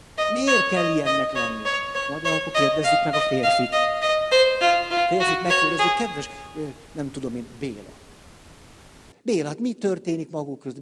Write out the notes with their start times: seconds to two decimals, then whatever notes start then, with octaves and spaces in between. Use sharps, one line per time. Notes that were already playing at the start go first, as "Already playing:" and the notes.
0.18 D#5
0.47 C#5
0.76 D#5
1.06 D#5
1.36 C#5
1.65 C#5
1.95 C#5
2.25 C#5
2.55 D#5
2.84 F5
3.13 D#5
3.43 F5
3.73 D#5
4.02 D#5
4.31 C5
4.61 F4
4.91 F4
5.20 F#4
5.50 C#5
5.79 G#4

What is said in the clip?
Miért kell ilyennek lenni? Na, de akkor kérdezzük meg a férfit. A férfit megkérdezzük, kedves, nem tudom én, Béla. Béla, hát mi történik maguk között?